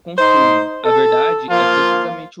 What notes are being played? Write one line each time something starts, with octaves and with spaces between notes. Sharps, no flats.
D#4 C5 C6
A4
F3 A#3 F4